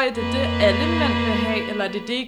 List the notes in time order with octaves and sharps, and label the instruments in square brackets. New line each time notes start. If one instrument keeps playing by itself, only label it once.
[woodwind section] F2 [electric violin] A#3 B4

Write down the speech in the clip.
jeg det er det, alle mænd vil have, eller er det det, I